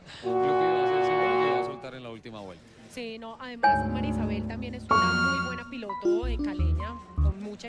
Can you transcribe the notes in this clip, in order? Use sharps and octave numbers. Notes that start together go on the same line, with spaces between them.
A#2 F#4
D2 G#2 C#5 G#5
F2 F#3 C#6 F6
B5
F4
A#1
D4
D#2
C6
D2